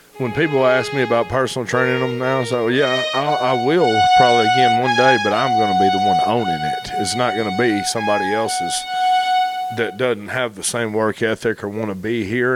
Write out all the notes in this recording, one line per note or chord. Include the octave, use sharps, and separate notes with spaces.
G#4
A#4
A#4
D#5
F#5
F#5
G#5
F#5
F#5
F#5
G#5
F#5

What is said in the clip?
when people ask me about personal training them now, so yeah, I, I will probably again one day, but I'm going to be the one owning it. It's not going to be somebody else's that doesn't have the same work ethic or want to be here.